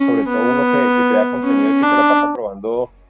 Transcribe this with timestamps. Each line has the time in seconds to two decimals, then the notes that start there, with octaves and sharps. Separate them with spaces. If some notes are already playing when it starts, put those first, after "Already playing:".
Already playing: C#4
0.29 B3
1.43 C#4
1.82 D4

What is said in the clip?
Sobre todo uno que, que crea contenido y que se la pasa probando